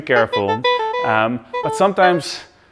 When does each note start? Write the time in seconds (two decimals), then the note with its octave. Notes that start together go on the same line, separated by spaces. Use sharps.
0.16 G#4
0.33 B4
0.49 A4
0.64 B4
0.79 A4
0.93 B4
1.54 B4
1.63 A4
2.02 D5
2.12 C#5